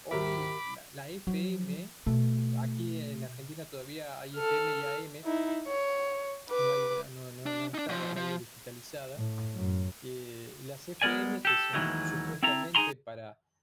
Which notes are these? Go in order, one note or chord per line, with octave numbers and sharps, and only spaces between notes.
D2 G#2 D#3 G4 A#4 E5 B5 D6
F3 F#3
B2 A3
A4 F6
D#4 E4
C#5
B4 D6
D4
D4 D#4
B1 F3
F3
A2
F#2
G#3 B3 A#4 D5 G#5
G4 A4
D#2 D#3 E3 F#3 G#3 A3
C4 E4 A4 A#5
D#4 G#4 G#5 A#5 C6